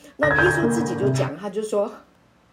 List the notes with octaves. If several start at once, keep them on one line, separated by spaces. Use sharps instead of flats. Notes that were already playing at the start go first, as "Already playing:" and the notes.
D3 A#6
G#6
G6
G#6
A#3
C3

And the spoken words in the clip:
那耶稣自己就讲，他就说，